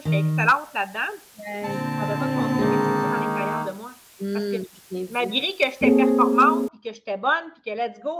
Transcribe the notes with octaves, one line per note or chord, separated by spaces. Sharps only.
D#3
A#2 D3 C4 A5
D#3 G#3 A#3 D#4
A#3 C4 G#4 A4 C#5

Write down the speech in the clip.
J'étais excellente là-dedans. J'avais besoin de construire mes structures à l'intérieur de moi. Parce que mmh, malgré que j'étais performante, puis que j'étais bonne, puis que let's go